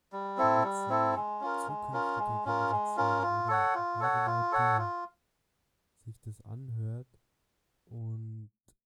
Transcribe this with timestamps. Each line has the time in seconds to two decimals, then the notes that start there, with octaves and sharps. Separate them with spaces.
0.12 G3
0.37 C4 E4 A4
0.64 G3
0.89 C4 E4 A4
1.16 G#3
1.41 C#4 F4 A#4
1.67 G#3
1.93 C#4 F4 A#4
2.18 G#3
2.45 C#4 F4 A#4
2.71 G#3
2.97 C#4 F4 A#4
3.22 F4
3.48 A4 C#5 F#5
3.75 F4
4.00 A4 C#5 F#5
4.26 F4
4.52 A4 C#5 F#5
4.78 F4